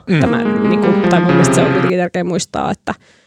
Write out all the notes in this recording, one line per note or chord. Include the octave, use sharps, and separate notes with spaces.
C4
A#3
G#3
G#3
G3
F3
F3
C#3
C3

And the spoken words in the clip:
Mm. Tämä, niin kuin, tai mun mielestä se on kuitenkin tärkeää muistaa, että